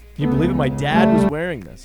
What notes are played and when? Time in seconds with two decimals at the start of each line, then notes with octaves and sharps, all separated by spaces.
0.21 C#2 C#3 A3 B3
0.90 G3 A3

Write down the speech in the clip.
Can you believe it? My dad was wearing this.